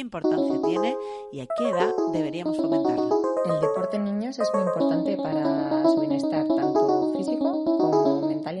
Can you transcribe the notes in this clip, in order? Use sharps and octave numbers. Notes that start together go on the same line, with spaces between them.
D#4 F#4
C#4 E4
D#4 F#4
E4 G#4
G#4 C5
E5
D#5
C#5
C5
F#4 A4
E4 G#4
D#4
D#4
C#4 E4
C#4 E4
D#4 F#4
D#4 F#4
E4 G#4
G#4 C5
C5 D#5
C5 D#5
A4 C#5
C#5 E5
C5 D#5
A4 C#5
C5 D#5
C#4 E4
D#4
C#4
C#4
D#4
C#4 E4
D#4
D#4
C#4 E4
D#4
C#4
D#4
D#4
C#4 E4
D#4 F#4
E4 G#4
D#4 F#4
D#4
C#4
D#4
C#4
D#4
C#4 E4
D#4 F#4
E4 G#4
C#4 E4
D#4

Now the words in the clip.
importancia tiene y a qué edad deberíamos fomentarlo. El deporte en niños es muy importante para su bienestar, tanto físico como mental y